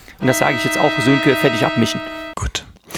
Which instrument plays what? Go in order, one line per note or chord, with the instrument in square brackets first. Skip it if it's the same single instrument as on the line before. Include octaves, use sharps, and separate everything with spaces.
[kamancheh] D#4 E5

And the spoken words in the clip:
Und das sage ich jetzt auch, Sönke, fertig abmischen. Gut.